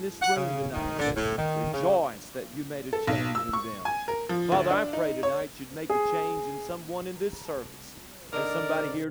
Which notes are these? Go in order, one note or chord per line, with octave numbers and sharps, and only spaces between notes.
F#5
C#3
D#3
D3
A2
D#3
C#3
A4
B1
E6
C#6
G#5
A#4
F3
D2
D4
D#4
C#5
G#4
D3 D#4 A#4 D5